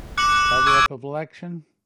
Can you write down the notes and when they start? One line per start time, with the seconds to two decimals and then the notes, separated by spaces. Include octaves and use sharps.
0.18 D6 F#6 C#7 F#7
0.66 C#6 E6 G#6 D7